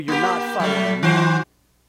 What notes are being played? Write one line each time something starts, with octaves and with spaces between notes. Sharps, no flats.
A#3 G4
F#3 G3 A3
D#3 F#4 C5